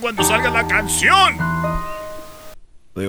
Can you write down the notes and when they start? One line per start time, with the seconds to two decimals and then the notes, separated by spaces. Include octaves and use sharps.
0.17 E2 D#4 G4 A5 C#7
1.39 E3 C6 F#6
1.64 D#5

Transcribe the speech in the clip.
cuando salga la canción. Oye,